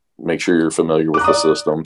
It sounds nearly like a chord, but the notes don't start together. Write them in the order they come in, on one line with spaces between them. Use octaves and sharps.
D6 F#6 A#5 D#6 D5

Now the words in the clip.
make sure you're familiar with the system.